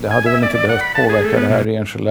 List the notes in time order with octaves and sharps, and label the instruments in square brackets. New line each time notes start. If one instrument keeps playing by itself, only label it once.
[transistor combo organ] G#5
E5
D5
D5
F#5
B5
A5
G#4
A3
B3
A#2